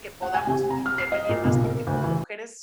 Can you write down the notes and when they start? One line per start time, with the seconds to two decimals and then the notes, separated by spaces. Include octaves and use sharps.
0.22 F#5
0.34 G#5
0.47 C3
0.70 A#5
0.86 F6
0.98 C7
1.12 D#5
1.29 A#2
1.45 B1
1.64 A#4
1.87 D2
2.04 E3